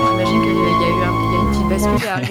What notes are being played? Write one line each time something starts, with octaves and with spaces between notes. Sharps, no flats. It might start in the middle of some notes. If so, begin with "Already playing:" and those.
Already playing: A2 C#6
A1 C6
A1 C6
A1
C#2
G#3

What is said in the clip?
Ouais. j'imagine qu'il y a eu un- il y a une petite bascule, il y a